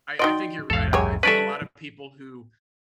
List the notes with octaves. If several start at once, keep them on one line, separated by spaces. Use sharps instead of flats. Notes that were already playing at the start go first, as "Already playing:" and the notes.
D#4 F#4 D5 D#5 G5 C6
A#1 E2 G#2 A4 F5
F#2 G4 G#4 C#5
G3 C#4 A4 B4 D5 E5 A5 C#6